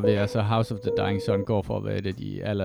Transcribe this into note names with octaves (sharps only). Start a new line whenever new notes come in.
B4
A#4
B4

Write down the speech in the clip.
VR, så House of the Dying Sun går for at være et af de aller,